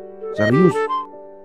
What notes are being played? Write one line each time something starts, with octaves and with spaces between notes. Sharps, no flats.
A4
D#5
G4
A4
C6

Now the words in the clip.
Serius.